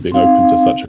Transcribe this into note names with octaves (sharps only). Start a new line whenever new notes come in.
C4 D#4 F5